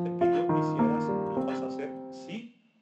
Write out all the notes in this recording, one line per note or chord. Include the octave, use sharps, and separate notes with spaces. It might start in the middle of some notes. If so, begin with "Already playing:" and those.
Already playing: F3
F4
D#3
A#3
G3
C4